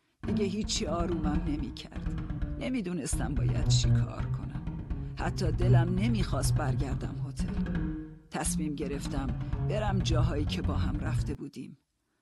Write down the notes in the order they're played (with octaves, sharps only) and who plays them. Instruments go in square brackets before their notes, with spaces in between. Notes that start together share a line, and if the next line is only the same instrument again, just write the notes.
[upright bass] A#3
A3
A#3
G#3
G3
G3
F#3
F3
E3
D#3
D#3
E3
D#3
D#3
D3
D3
D#3
C#3
B2
B2
A#2
B2
A#2
C3
C#3
D#3
D#3
D3
C#3
C#3
C3
A2
A#2
B2
A#2
B2
C3
C#3
C3
B2
C3
C3
C#3
C#3
C3
F#3
G#3
F#3
F3
D#3
F3
F3
E3
D#3
D3
C#3
D3
C#3
C3
B2
A#2
A#2
A2
F2
F#2
F2
F#2
G2
G#2
A#2
A2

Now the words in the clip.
دیگه هیچی آرومم نمی‌کرد. نمی‌دونستم باید چی کار کنم. حتی دلم نمی‌خواست برگردم هتل. تصمیم گرفتم برم جاهایی که با هم رفته بودیم.